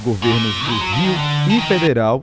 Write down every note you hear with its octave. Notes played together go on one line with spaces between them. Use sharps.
G#2
A#2
G#3
F#3
F3
D#3
D3
F3
D#3